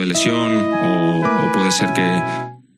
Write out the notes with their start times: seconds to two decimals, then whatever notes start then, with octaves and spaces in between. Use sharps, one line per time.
0.15 E4 D#5 E5
0.73 G#5
1.22 A3 E4 A#4 B4 D6
1.80 B2 C#4 E4